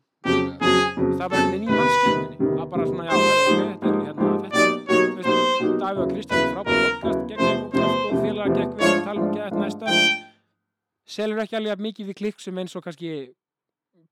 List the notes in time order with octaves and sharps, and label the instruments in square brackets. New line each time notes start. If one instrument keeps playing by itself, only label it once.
[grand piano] F2 C#3 F#3 [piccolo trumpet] G4
[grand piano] F2 C#3 F#3 [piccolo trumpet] G#4
[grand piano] F2 C#3 F#3
[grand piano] F2 C#3 F#3 [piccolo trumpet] A4
[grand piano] E2 C3 D#3 G3 [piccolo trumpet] B4
[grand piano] E2 C3 D#3 G3
E2 C3 D#3 G3
E2 C3 D#3 G3
[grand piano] G#2 F3 A#3 D#4 G4 [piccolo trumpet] C5
[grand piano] G#2 F3 A#3 D#4 G4
G#2 F3 A#3 D#4 G4
G#2 F3 A#3 D#4 G4
[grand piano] B2 F#3 A#3 D#4 G4 [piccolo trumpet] D5
[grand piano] B2 F#3 A#3 D#4 G4 [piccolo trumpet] C#5
[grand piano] B2 F#3 A#3 D#4 G4 [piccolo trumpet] C5
[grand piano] B2 F#3 A#3 D#4 G4
D#2 C#3 F#3 B3 E4
[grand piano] D#2 C#3 F#3 B3 E4 [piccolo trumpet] B4
[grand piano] D#2 C#3 F#3 B3 E4 [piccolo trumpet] A#4
[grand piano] D#2 C#3 F#3 B3 E4
[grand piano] E2 C3 F3 A3 [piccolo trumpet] C5
[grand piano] E2 C3 F3 A3 [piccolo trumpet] C5
[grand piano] E2 C3 F3 A3
E2 C3 F3 A3
[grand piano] G#2 F3 A3 D4 F4 [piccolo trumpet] C#5
[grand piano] G#2 F3 A3 D4 F4
G#2 F3 A3 D4 F4
[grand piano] G#2 F3 A3 D4 F4 [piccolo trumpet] G5